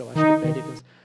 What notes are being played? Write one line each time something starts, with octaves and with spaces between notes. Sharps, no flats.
D#3 D#4
D#3